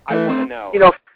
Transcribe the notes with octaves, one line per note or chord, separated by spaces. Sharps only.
E3 A3
C4